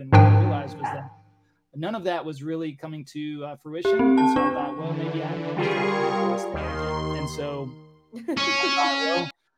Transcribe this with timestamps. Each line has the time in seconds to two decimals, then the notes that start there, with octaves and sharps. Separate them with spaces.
0.13 G#2 D#3 F3 D4 G5
3.85 G4
3.99 C4
4.18 A5
4.36 D4
4.75 D3 E3
5.56 G3 F4 G#4 A#4 C#6
6.54 D#2 D#3 C6
8.37 C#4